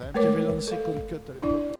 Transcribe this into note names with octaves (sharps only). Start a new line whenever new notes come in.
G#3 A3 A#4 B4 C#5 D6
A4 F5
D4 E4 D5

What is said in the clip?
hein. Qui avait lancé Cold Cut à l'époque.